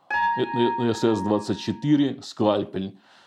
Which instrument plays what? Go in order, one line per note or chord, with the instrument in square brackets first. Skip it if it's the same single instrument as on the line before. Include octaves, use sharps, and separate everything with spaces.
[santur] G#5 A#5